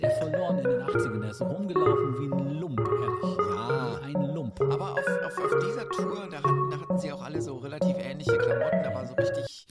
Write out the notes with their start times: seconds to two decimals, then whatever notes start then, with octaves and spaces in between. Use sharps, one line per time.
0.03 A#2 D#5
0.34 C#5
0.49 F#3
0.65 B4
0.88 G#4
0.95 A#2 A#4
1.41 F#3
1.76 F#4
1.86 A#2 G#4
2.32 F#3
2.78 A#2 G#4
2.85 F#4
2.92 G#4
3.08 F#4
3.23 F#3
3.39 G#4
3.69 C#3 A#4
4.15 F#3
4.60 C#3 G#4
4.97 C#5
5.07 F#3 B4
5.37 F#4
5.44 G#4
5.52 C#3 A#4
5.91 F#4
5.98 F#3 G#4
6.44 C#3 F#4
6.90 F#3
7.35 A#2
7.81 F#3
8.27 A#2 A#4
8.40 B4
8.51 C#5
8.61 D#5
8.72 F#3 E5
9.18 A#2 C#5